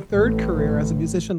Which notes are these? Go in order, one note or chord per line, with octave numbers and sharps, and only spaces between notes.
A1 A2